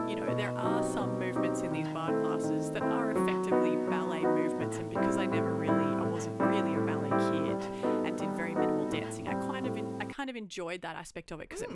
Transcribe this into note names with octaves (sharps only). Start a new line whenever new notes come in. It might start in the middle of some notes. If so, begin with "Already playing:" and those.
Already playing: B2 A3 E4 A4
B2
F#3 C4 D#4 G4
B2
F#3 C4 D#4 G4
D#3
A3 C4 E4
D#3
A3 C4 E4
F#3
B3 D#4 F#4
F#3
B3 D#4 F#4
A2
G3 C4 E4
A2
G3 C4 E4
A2
G3 C4 E4 G4
A2
G3 C4 E4 G4
G3
B3 D#4 F#4 A4
G3
B3 D#4 F#4 A4
A2
G3 C4
A2